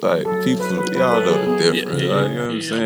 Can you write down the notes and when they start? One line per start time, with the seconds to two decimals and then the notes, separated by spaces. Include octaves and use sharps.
0.08 F#3
0.25 A4
0.32 F#3
0.54 F#3
0.60 B4
0.77 F#3 B4
0.95 B4
1.00 F#3
1.08 B4
1.12 A4
1.23 F#3
1.29 G#4
1.46 B3 G#4
1.70 B3
1.93 C#3
2.15 C#3 G#4